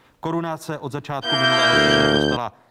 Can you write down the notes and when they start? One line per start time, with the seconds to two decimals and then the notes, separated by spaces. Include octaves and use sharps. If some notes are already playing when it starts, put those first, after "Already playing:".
1.26 A#3 E4 G6
1.72 D2